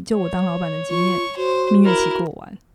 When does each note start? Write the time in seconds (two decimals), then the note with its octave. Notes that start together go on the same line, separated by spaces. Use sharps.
0.15 C#5
0.89 F4 C#6
1.37 F#4 C5
1.85 E4 A#4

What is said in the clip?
就我当老板的经验，蜜月期过完，